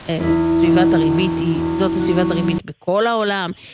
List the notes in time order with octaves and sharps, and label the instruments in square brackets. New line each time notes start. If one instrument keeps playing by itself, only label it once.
[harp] E2 E4
E1
E1
E2
F#3 F#4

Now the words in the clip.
אה, סביבת הריבית היא, זאת הסביבת הריבית בכל העולם,